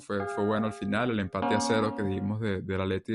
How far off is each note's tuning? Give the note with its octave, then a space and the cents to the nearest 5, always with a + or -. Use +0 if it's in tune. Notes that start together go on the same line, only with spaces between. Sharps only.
G#4 -40 F5 +0
A#3 +40 C#4 +0 C5 +30